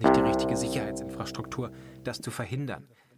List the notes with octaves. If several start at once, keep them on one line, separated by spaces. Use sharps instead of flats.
C2 C3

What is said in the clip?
nicht die richtige Sicherheitsinfrastruktur, das zu verhindern.